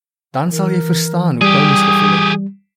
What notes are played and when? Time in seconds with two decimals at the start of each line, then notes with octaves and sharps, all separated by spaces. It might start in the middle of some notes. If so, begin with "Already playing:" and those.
0.51 E3 A#4
1.41 G3 G4 G#4 D#6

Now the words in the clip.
dan sal jy verstaan hoe Paulus gevoel het.